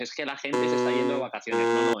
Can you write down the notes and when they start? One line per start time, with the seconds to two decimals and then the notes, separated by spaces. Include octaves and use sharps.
0.53 B2
1.52 A#2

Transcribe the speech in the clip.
es que la gente se está yendo de vacaciones. No, no,